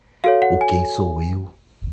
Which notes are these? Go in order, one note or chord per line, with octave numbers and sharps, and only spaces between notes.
F#4 A4 C#5 F5
F#5
G#5